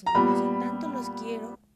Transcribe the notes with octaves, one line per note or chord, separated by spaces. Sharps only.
A#5
A#2 G3 B3 B5